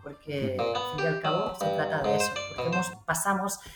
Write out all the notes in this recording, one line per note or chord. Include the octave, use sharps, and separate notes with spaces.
A#2
B3
G4
F#3
G2
G#2
C5
D5
B2
C5